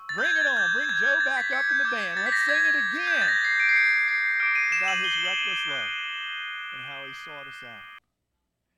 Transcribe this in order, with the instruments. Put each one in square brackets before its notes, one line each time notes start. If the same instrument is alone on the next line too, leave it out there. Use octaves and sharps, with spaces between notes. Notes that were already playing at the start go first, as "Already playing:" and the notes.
Already playing: [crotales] C#6 E6
A6
G6
G#6
A6
D6 F6 G6
G#6
A6
B6
C#7
G6
D6 F6 G#6
A6
B6
A#6
G#6
G6
D#6 F#6 G#6
A6
A#6
C7
D7
C7
C#7
C7
D6 F6 D7
D#7
E7
F#7
G7
F#7
D#6 F#6